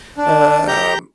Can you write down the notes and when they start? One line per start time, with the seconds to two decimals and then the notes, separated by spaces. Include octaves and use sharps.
0.18 D4
0.68 G4 A#5 G6